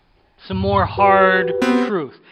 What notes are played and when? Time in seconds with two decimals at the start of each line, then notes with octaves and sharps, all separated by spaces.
0.52 E2 G2 A#2
0.97 F#4 G4 B4
1.62 B3 C4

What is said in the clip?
some more hard truth.